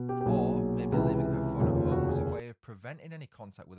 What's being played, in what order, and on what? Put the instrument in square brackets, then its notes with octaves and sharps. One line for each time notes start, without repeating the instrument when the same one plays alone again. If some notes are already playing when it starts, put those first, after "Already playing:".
Already playing: [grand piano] B2
G4
G4
B1 A#2 F#3 G#4
C#2 C3 E3
F1 D#2 C#3 F3
F4
F#4
G#4